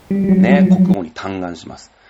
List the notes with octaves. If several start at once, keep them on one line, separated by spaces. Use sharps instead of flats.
G3
G3
F#3
G3
F#3
F3